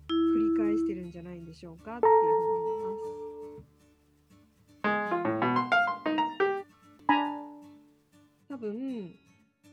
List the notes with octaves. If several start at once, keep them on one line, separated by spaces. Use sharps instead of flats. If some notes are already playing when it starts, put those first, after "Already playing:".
E4
A4 A#5
G#3
F4
A2
B2
C6
F5
C6
D#4
A#5
G4
D4 D5 G#5 A#5 B5